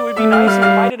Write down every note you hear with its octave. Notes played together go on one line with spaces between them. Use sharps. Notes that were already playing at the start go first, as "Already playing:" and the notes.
Already playing: D5 D6
A3 E5 E6
F5 F6
G3 F5 F6
F5 F6